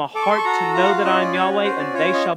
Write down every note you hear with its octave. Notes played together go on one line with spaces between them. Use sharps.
A4 D6
C#6
C6
C#6
F#4 A#5
F4 A#5
F#5
F5
C#4 D#5
D5
F#4 C#5
C#4 C5
D5
F4 C#5
D#5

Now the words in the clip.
a heart to know that I am Yahweh, and they shall